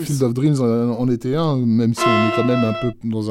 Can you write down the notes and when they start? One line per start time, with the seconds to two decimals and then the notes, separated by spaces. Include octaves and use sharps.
1.98 F4 E5
2.50 E5